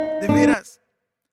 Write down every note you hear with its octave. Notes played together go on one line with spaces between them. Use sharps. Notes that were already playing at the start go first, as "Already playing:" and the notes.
Already playing: D#4
D4